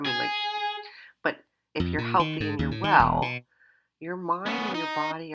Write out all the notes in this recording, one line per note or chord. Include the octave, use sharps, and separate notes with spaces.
G#4
F2
A#2
D#3
G#2
D#2
A2
D#3
E1
B2
B3 C#4
D#4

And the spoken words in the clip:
mean, like, but if you're healthy and you're well, your mind and your body